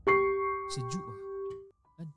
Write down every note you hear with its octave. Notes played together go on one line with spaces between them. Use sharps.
G4 C#6 C7